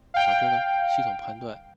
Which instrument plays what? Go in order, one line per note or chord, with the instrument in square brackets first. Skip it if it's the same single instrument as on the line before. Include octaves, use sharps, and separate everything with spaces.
[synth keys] F5 G5